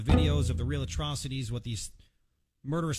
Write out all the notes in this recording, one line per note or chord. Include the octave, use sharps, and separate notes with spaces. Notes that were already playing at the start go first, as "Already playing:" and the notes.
A1 E2 B3